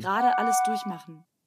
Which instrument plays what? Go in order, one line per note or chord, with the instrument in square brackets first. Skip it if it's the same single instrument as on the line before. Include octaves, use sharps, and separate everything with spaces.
[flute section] F#5 B5 D6